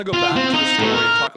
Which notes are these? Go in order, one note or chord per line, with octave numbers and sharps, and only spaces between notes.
F4
C4
D#4
A2
A#4